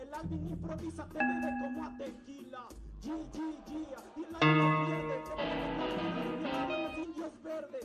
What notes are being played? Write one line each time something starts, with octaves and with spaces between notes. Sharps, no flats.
E1 F2 E3 F#3
B3
D#3
E3 A#3 C#4 D#4 E4 A4
C4 D#4 F#4 B4
G#2 F3 E4 D#5
A#3 B3 D#4
C4 C#4 G4 C5
D#5